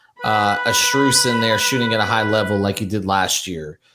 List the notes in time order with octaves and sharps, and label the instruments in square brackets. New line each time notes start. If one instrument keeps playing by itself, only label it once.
[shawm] B4 [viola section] B5